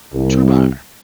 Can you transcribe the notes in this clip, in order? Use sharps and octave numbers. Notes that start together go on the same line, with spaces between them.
C2